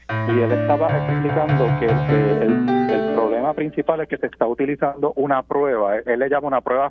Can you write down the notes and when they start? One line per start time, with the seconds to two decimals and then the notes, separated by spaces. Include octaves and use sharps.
0.09 A2
0.29 A2
0.49 D4
0.70 D4
0.89 D2
1.08 D3
1.29 D2
1.49 D2
1.68 D2
1.88 D2
2.09 D3
2.29 A3
2.48 B2
2.68 G4
2.89 A3
3.08 D4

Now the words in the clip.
y él estaba explicando que el, el, el problema principal es que se está utilizando una prueba, él le llama una prueba